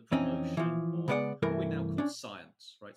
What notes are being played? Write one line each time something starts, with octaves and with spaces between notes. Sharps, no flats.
F2 E3 C4 C#4 D#4
E3 F3
C#3 G#3 B3 A#4 D5 F#5
C2 G2 E3 A3 A#4
C#4 D4